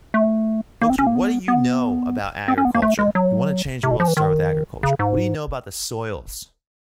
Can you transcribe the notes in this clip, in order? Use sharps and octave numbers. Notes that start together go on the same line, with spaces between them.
A3
A#3
C4
C#4
A#3
B3
B3
C4
C#4
B3
A#3
A3
G#3
F#3
C3
B2
F3
E3
D#3
C#3
G#2